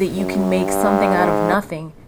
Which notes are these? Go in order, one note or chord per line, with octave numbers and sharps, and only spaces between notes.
F#2
G2
G#2